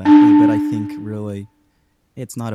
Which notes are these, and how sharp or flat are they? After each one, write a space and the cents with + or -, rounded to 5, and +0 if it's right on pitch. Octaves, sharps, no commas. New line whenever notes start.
D4 +25